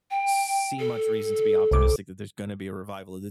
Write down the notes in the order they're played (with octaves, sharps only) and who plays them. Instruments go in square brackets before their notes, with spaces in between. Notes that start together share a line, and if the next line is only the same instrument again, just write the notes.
[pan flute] G5
A4
[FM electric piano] C2 D6